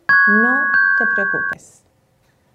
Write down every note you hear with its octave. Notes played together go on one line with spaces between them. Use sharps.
C#6 F#6 G#6
G6